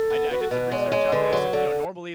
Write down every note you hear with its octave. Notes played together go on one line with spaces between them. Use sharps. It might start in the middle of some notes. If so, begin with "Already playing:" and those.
Already playing: A4
B3
F#4 B4
A4
B2 B4
G#3 C#5
D5
G#3 C#5
D3 B4
F#3
D3 A4